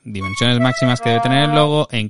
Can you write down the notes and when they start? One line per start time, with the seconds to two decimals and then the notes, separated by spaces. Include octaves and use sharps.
0.20 C#6
0.59 E5
0.98 A#3